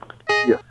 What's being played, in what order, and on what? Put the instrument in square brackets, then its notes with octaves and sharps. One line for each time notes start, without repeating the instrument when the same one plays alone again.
[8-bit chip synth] G#4 [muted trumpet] D#5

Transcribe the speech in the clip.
Yes.